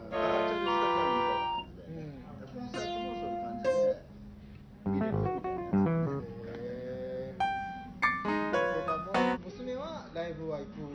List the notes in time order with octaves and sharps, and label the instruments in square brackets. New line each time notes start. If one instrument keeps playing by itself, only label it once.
[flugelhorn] A3 [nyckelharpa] F4 [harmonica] C#5 D#5
[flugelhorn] B4 [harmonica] G5 D6 [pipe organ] A#5
[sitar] F4
C5
[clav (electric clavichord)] G2
A3
G#1
F#4
F#4
F4
G2
E3
C#3
[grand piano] G5
D6 A6 C7 C#7
G#3 D#4
F4 B4 C#5
D#6
F#3 B3 C4 F#4